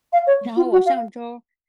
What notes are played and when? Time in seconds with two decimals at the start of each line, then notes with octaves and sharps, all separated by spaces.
0.13 F5
0.27 C#5
0.57 F4
0.72 F#4
0.86 F5